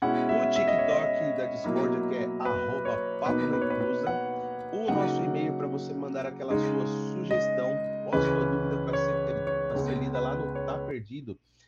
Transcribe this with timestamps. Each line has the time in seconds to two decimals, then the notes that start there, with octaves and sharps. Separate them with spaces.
0.02 B2 G#3 C#4 E4 F#5
0.29 E5
0.56 E5
0.68 D#5
0.79 C#5
0.91 D#5
1.64 B2 F#3 A#3 E4
2.45 B4
2.85 C#5
3.26 B2 A#3 D#4 B4
3.53 B4
3.61 C#5
3.70 B4
3.81 B4
4.07 F#5
4.88 C#3 F#3 A#3 D#4 F#5
6.50 C#3 G#3 D#4
7.31 D#5
8.12 C#2 C#3 E3 G#3 C#4 B4
8.93 C#5
9.47 C#5
9.75 C#2 C#3 G#3 B3
10.15 B4
10.55 C#5